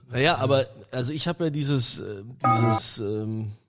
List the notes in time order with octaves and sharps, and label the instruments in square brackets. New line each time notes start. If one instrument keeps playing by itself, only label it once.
[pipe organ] A2 E4 [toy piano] G5 D#6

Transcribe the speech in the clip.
Naja, aber also ich habe ja dieses, äh, dieses, ähm,